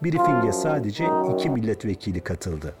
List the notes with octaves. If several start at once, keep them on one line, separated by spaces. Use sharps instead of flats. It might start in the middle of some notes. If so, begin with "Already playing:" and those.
F#2 F3 F4
F#2 D#3 F#3 D#4